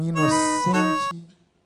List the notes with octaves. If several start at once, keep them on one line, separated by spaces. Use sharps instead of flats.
D#4 C#5
B4
D#4 F#4 A4 C#5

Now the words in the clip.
inocente